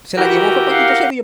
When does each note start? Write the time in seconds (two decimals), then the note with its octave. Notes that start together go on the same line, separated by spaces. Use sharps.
0.17 E3 F#4 G4 A#4
0.70 F5 F#5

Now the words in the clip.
se la llevó fue Paquito Sevillo